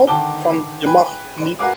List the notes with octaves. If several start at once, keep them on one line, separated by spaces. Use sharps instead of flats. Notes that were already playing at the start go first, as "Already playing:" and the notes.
D3 D#3 G5 A5 D6 G7
B4 G5 G#5 B5
F#4 A#4 B4 F5 G#5 D6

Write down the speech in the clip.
op? Van, je mag niet,